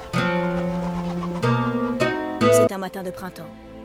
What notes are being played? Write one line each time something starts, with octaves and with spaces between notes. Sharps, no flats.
F3 F#3 C4
B2 A#3
C4 D#4 F#4
A2 B3 E4